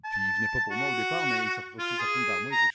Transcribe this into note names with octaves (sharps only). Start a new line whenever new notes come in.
A5
F#4
F4
G#4
A#5